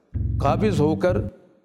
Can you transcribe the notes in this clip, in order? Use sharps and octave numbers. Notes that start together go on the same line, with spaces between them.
C2 F2 A2
A1 B2 G3 C#4
G2
F#1 B1 G#2